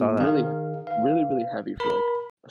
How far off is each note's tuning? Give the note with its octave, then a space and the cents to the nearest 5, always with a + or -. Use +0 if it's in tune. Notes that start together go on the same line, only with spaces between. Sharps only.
D#3 -15 G#4 -40 F5 +0
B4 +0 F5 -15
A#4 +35 B5 +0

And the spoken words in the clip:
really, really, really heavy for like a